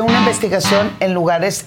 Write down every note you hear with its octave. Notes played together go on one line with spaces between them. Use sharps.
G2
G2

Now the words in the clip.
una investigación en lugares